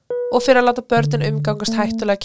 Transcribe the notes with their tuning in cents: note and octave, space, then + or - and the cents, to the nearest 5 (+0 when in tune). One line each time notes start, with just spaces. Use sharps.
B4 -20
D3 -5
A3 +40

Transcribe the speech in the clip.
og fyrir að láta börnin umgangast hættulega